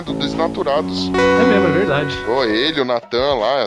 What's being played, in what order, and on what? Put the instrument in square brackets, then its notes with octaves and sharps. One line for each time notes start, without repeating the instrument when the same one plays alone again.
[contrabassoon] A1
F#2
[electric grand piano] F#4 B4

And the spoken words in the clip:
Do Desnaturados. É mesmo, é verdade. Boa, ele, o Natan lá.